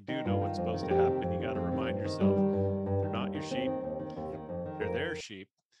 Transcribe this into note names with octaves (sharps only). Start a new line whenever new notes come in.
D#3 D#4
G2 F4
D#3
F2
C3 D#3
A#4
F2 G4
C3 D#3
F2
C3 D#3
F2 C4
C3 D#3
G2
D#3
G2 G3
D#3
G2
D#3
G2
D#3
D#2
D#3
D#2 C4
D#3
D#2
D#3
D#2
D#3
F2
D#3
F2 A#4
D#3